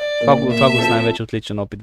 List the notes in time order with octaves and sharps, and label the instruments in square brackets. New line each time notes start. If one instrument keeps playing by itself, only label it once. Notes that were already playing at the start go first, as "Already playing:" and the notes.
Already playing: [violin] D5
[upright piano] A#2 F3 A#3
[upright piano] A#2 F3 A#3 [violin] E5
[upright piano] F3 C4 F4 A4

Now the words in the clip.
Това, го, това го знаем вече от личен опит.